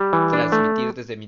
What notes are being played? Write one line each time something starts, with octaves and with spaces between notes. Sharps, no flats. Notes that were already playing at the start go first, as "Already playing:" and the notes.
Already playing: G3
E3
D4
A3